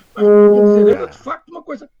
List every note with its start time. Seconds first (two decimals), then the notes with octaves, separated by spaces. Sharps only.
0.20 G#3
0.49 G#3